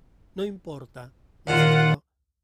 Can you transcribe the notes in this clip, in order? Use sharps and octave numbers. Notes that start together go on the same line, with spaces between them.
D#2 A#2 D#3 F4 F#5